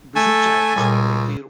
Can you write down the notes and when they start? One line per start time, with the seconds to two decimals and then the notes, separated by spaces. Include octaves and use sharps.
0.16 A3 G#5
0.76 C#2 A#2 G3